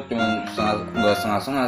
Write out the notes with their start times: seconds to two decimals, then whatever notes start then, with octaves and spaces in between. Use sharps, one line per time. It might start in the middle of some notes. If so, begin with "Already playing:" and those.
Already playing: F#2
0.19 G#2 F5
0.57 F2 D#5
0.95 F#2 F5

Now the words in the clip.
cuma setengah gak setengah setengah